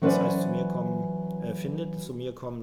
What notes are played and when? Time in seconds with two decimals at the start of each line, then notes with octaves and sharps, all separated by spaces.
0.02 E3 F#3 C#4 B4 C5 D5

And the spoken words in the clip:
das heißt, zu mir kommen, äh, findet. Zu mir kommen